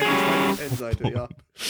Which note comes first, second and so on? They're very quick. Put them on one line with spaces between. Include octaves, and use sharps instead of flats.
G#4 F#3 C#4 G3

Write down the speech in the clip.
Endlich meine Fanseite, ja.